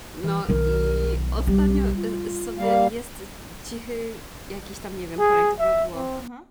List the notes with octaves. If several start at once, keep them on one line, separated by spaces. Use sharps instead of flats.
E3
B1 D#3 E4 A#4
G3 G4
F4
G3 A#3 F5
G#4
E5
C4